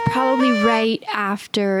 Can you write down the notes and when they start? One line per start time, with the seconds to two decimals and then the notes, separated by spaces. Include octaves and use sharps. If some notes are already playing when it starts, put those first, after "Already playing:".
Already playing: A#4
0.40 D5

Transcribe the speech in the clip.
probably right after.